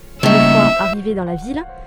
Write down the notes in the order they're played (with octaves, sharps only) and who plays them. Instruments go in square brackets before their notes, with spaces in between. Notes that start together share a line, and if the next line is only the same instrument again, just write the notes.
[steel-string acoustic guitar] A2 D#4 [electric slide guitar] C#3 G3 A#3 [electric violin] E5